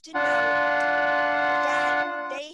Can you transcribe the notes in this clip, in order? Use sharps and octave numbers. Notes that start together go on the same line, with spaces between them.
D4 F4 F#5